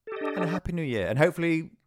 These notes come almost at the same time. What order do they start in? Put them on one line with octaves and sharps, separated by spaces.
A4 G4 D#5 D4